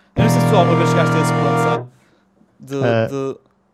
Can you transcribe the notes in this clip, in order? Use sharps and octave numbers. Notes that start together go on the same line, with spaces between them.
B2 E3 A#4 D5 F5